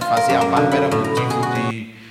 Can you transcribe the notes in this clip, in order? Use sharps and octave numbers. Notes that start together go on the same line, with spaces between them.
F4
A#4
F#2
A#3
D3
B5
A2
A#5
B2
G#4
F#4
C#5